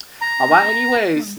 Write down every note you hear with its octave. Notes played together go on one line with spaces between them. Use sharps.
A#5